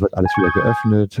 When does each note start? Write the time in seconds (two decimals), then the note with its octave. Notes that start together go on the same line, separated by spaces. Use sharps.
0.25 G#5
0.30 G#6
0.34 C#6
0.39 G6
0.43 D#6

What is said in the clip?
wird alles wieder geöffnet